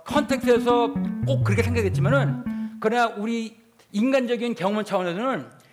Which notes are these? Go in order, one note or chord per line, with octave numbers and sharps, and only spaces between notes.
B3
A3
B3
B3
B3
C#4
F#3
A3
B2
A2
F#2
F#2
C#3
E3
C#3
B3
A3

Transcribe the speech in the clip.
컨텍스에서 꼭 그렇게 생각했지만은 그러나 우리 인간적인 경험 차원에서는